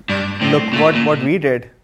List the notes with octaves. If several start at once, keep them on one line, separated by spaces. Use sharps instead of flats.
G2 D4
A2 C4
A#2 A3
A#2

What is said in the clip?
look, what, what we did,